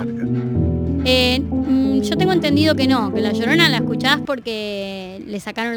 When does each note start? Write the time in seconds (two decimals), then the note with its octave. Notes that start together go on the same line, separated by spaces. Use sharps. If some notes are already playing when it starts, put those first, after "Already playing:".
Already playing: C3 A#3
0.22 B2
0.55 E2
0.87 C#4
1.19 A3
1.52 C4
1.84 G#3
2.16 E3
2.49 G2
2.82 C4
3.13 A3
3.46 D#3
3.79 B3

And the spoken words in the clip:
cerca. Eh, mm, yo tengo entendido que no, que la llorona la escuchás porque le sacaron